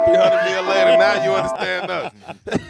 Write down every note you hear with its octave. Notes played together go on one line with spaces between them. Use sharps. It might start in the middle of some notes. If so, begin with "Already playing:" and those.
Already playing: A3 D4 F4
C4 E4 G4 D5